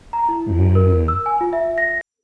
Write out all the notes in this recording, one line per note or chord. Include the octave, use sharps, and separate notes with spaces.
A#5
E4
A#4
E6
G#5
F4
E5
A#6